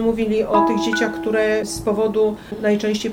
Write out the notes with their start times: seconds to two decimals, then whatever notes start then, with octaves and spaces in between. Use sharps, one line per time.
0.54 E4 G#5 B5 D#6
0.93 F#6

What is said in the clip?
mówili o tych dzieciach, które z powodu najczęściej